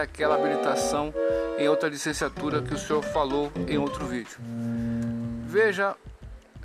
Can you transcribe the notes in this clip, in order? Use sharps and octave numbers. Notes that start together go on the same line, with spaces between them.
A#3 B3 C#4 G4 D#5 G5
E4 A#4 C#5
C#6
F#3
B2
G3
G#3
D5
D#5
E4
F2
C#2
C5
F#3
A#2